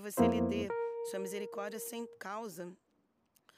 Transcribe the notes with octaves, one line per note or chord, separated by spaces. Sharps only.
F2 A#3 B3 E4 C5
A#4